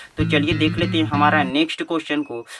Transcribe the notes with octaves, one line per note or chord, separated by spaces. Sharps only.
A2 E3
A2 D#3
F3
F3
A2 F#3
A2 F#3